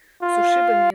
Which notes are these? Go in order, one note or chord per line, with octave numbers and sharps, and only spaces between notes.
F4